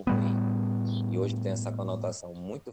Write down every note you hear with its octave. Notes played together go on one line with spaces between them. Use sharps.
A2 G3 B3